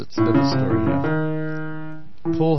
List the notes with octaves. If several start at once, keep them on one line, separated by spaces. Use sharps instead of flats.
A2
C#3
C3
A2
C#3
D#3
E3